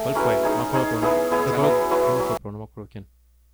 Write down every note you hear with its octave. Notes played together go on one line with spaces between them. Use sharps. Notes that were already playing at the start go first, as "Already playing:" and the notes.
Already playing: A3 G#4
F#3 C#4 E4 B4
D#4 G#4 C#5
D#4 G#4 C#5
B3 E4 G#4 C#5
B3 E4 G#4 C#5
F#3 B3 E4
F#3 B3 E4
F#3